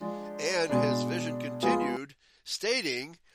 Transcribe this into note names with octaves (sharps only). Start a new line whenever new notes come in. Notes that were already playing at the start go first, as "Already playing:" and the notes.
Already playing: F3 G#3 D4
B2 G#3 D4
F3 G#3 B3 F4 G#4